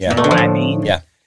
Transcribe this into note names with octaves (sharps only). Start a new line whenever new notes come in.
A#2
A3
D3
F3
A2